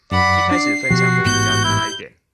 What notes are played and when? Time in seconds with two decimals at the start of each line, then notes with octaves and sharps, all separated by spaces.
0.12 F#2 D5 F#5 B5
0.51 D4 C7
0.90 B2 F3 F#4 G4
1.25 A1 G#2 B3 G6
1.64 E4